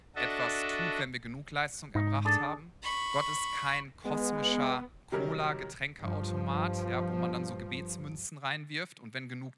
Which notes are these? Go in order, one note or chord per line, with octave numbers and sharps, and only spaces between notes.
D4 F#4 A4 D#5 E5
G#2 D#4
D4 G#4 A4
B5 C#6
G#3 B3
C3 D#3 F#3 G3 C#4 A#4
G2 F3